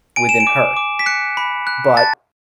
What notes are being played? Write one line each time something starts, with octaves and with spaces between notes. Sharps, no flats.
G#5 D7
E7
D7
D6
D6
B6
F#6 C#7
B5
F#6
A5 A6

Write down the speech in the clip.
within her. But